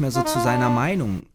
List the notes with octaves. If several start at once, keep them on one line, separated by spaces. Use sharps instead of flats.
F4
D#4
F4
D4